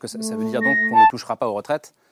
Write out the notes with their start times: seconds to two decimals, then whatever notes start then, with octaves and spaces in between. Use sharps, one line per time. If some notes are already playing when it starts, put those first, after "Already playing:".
0.13 A3
0.61 A#6
0.92 A5